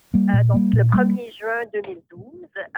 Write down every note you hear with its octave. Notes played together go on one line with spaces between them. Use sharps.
G3 A#3
A#2
G3 A#3
A#2
G3 A#3